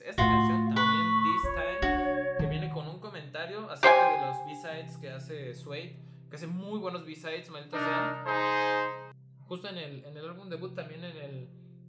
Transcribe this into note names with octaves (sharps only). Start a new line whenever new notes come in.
A2 A3 F4 F#4
B4 C#6
F4 C#5
D4 F#4
D#3
G4 C5 G5 G#5
D4 D#4 A#4
D#4 G#4 C5